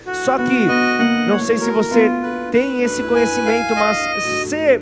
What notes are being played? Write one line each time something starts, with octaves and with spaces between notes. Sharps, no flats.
F#4
B3 F#4
B3 D#5
A#3 F#5
C#5
A#4
B3 F4
B4
B4
B4
G#5
F5
D#5